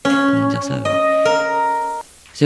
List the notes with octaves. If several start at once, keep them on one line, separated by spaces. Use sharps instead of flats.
C#4
D#5
A#4